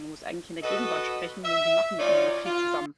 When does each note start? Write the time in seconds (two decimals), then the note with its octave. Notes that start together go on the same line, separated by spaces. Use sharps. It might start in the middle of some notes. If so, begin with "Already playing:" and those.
0.62 F#4 A4 B4 D#5
1.44 E5
1.99 F#2 D#4 F4 C#5 D5
2.45 F4